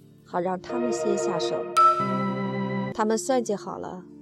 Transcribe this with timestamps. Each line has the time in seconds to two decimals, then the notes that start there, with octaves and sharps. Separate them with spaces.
0.69 F4 A#4 D#5
1.77 D#5 E6
2.00 C3 G3 B5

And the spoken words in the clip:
好让他们先下手。他们算计好了，